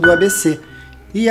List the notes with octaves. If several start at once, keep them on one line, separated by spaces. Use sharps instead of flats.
F#6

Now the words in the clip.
do ABC. E